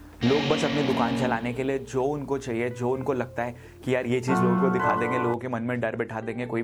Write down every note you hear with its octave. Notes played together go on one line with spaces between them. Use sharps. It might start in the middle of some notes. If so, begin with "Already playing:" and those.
A#3 C#4
F#3 A3 F4 F#5
D4 B4 C6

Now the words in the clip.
लोग बस अपनी दुकान चलाने के लिए जो उनको चाहिए, जो उनको लगता है कि यार ये चीज़ लोगों को दिखा देंगे, लोगों के मन में डर बैठा देंगे, कोई